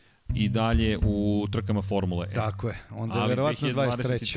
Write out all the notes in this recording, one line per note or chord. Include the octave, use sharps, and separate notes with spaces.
B2
D#2
G2